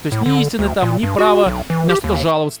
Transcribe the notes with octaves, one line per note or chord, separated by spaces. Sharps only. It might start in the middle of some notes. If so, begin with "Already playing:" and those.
A2
D3
D2
A#2
G2
F#4
B1
E3
G4
D#2